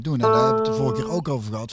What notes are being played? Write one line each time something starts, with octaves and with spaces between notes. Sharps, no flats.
A3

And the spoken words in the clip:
doen. En daar heb ik het de vorige keer ook over gehad.